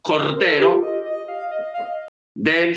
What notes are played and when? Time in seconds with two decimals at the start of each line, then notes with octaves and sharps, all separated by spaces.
0.14 A#4
0.37 C5
0.49 A4
0.60 G4
0.71 F4
0.83 D#5
1.05 D#5
1.28 F5
1.51 D#5
1.74 F5
1.85 D#5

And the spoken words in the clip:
cordero del